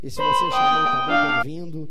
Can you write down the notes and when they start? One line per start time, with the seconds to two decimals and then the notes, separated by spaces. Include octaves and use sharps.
0.18 C5 B5
0.53 G5 D#6
1.08 D4 F5